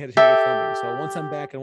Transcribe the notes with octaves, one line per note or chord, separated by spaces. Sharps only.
G4 A4 E5